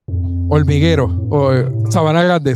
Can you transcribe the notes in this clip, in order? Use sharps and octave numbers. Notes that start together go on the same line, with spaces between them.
F2
F2
A2
G2
C3
A2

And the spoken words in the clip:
Hormiguero. O, eh, Sabana Grande.